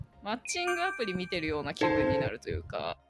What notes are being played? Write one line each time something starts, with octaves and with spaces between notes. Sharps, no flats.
D7 D#7
D6 G6 D7
D#4 A4 C5